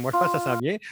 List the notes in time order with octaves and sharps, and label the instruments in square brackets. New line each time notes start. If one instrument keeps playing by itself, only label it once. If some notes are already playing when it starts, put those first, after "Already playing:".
[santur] F4